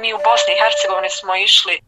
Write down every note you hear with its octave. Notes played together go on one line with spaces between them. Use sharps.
D5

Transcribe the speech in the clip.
mi u Bosni i Hercegovini smo išli